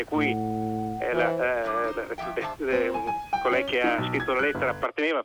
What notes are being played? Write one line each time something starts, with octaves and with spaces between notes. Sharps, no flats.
A2 F#5
E3 C5
G3 D4 A#4
D#4 C5
G2 F3 A#3 E5 G5
G2 G3 C5 E5 G#5 A5
C4
G#5
G#5
G5
C#4
G7
D#4
B1
G#6
F#6
G1